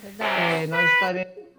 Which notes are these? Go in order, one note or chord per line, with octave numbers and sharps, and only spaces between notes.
F#2 C3
B4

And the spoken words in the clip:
Verdade. É, nós estaremos